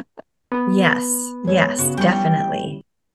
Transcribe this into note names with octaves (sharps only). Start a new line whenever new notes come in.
B3
G#3 C#5
C#3 F#4
G3 C#4 E4 G5 C#6